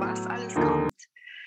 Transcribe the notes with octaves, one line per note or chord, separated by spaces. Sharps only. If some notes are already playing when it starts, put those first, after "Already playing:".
Already playing: A2 F#3 B3
D#2 D3 F3 A#3 D#4